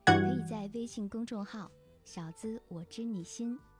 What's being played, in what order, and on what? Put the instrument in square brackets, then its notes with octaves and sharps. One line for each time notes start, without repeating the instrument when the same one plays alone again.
[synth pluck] G2 E3 G3 F#4 F#5 G#6